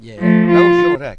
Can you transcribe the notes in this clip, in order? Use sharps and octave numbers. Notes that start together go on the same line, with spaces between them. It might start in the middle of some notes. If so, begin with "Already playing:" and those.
F3 A3
F4